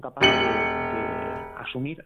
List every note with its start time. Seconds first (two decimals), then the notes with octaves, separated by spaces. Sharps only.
0.21 E1 G4 C#7 F#7